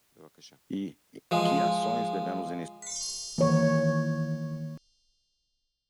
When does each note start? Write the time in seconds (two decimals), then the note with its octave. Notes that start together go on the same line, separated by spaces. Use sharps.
1.31 F3 G#3
3.38 D#3 E3 A#3 C#5